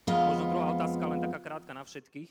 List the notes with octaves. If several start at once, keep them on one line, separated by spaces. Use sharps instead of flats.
F2 F3 G#3 B3 F4 D#5